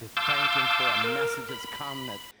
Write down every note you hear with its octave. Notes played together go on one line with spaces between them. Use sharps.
F5 A5 C6 D6 E6 G6
A#4
B5